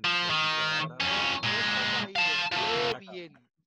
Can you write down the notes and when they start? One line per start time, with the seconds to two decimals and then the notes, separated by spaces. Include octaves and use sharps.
0.04 F3
0.30 D#3
1.00 F2 C#4
1.44 A#2 G#3
2.16 F5 A5
2.52 F3 A3